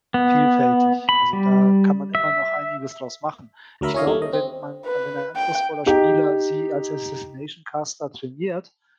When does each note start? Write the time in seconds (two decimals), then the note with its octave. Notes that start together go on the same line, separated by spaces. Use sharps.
0.14 B3
1.09 B5
1.33 G3
2.15 E5
3.81 D2 F#3 A#4 E5 B5
3.94 C#4 E4 C#5 D#5 F5
4.07 D#2 G3 A3
4.22 D#5
4.33 C4
4.86 B4
5.36 G5
5.86 D#4 G4